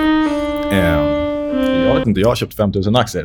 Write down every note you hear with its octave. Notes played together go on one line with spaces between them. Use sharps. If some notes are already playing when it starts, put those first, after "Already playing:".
Already playing: D#4
D4
C4